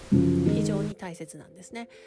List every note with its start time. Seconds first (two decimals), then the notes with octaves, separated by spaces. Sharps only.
0.12 F#2 C#3 F3
0.46 D#3 G#3 D#4 G#4